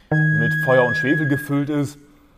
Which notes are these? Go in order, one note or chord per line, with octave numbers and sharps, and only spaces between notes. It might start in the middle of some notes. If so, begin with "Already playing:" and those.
D#3 G#6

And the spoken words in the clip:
mit Feuer und Schwefel gefüllt ist,